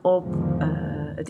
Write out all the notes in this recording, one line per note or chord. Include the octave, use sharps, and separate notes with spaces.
E2 G#2 D3 D#3 F3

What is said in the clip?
op het